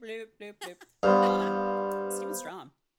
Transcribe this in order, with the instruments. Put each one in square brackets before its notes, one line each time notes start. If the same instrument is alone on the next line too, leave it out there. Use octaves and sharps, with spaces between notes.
[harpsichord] G2 [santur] B3 C5 F5